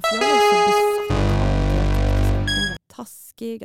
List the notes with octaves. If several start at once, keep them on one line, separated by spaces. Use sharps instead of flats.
E5
G#4
G1
G#6